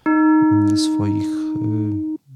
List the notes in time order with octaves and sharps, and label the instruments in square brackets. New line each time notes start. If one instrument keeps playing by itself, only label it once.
[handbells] D#4